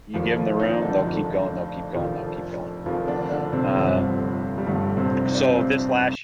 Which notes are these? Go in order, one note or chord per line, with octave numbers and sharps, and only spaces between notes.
F1 F2 D#3 F3 F4
F3 F4
D#3 D#4
D#4
D3 D4
F1 F2 D#3
F1 F2 D#3 F3 F4
F1 F2 D#3 F3 F4
D3 D4
D3 D4
C3 C4
G1 G2 D3 F3
G3
G1 G2 D3 F3 A3
C3 C4
D#4
D4
C4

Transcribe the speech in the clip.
You give them the room, they'll keep going, they'll keep going, they'll keep going. Um, so this last